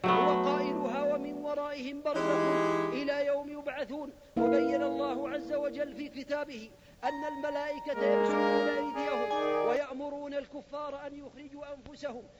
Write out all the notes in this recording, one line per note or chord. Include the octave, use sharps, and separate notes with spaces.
F#3 A3 B3
E3 G#3 D#4 G4
A#3 E4 B4 F5
A#5
G#3 A#3 A#4
D4 A#4
G#4 D5
D#3 D#4 D5 G#5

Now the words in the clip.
هو قائلها ومن ورائهم برزخ. إلى يوم يبعثون. وبين الله عز وجل في كتابه أن الملائكة يبسطون أيديهم ويأمرون الكفار أن يخرجوا أنفسهم